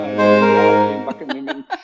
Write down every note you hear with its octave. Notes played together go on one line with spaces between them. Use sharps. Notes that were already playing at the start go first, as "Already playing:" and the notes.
Already playing: G#2
G#3 C5
G#2 A#4
A#4